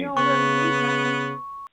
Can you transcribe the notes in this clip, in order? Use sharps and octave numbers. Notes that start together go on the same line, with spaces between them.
C#3 B3 C#6